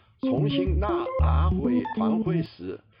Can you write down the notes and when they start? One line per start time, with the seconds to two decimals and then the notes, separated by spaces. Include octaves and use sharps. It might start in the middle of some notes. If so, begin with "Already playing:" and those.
0.23 C4
0.38 D3
0.50 C#4
0.67 D2
0.89 F4
1.06 C5
1.19 D#2
1.51 F#3
1.65 B3
1.85 A5
1.97 A3
2.26 E3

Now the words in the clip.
重新纳安徽团徽时，